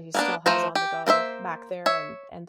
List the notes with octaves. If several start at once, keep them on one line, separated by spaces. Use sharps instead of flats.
A#3 B3 D4
F3 A3 C5 A#5
G4
A#3 A#4 C5 E5
C#5 E5